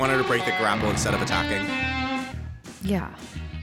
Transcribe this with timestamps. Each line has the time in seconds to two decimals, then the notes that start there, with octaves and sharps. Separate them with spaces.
0.04 F#4 G4
0.40 C#5 F#5
0.73 C#2 A2
1.06 C2 F#4
1.30 D4
1.69 C4